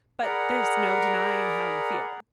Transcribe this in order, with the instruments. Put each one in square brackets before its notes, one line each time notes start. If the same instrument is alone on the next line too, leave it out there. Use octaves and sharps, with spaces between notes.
[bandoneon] G#4 A#4 D5 F#5 A#5 B5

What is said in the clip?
But there's no denying how you feel.